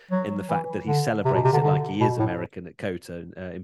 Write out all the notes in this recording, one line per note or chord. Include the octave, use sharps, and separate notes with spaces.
F#3
E3
D3
C3
B2
C3
D3
D3
B2
A2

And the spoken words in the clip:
in the fact that he celebrates it like he is American at COTA uh, in